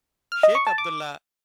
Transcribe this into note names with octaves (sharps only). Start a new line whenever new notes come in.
F6
D#5
C#6
A5
D6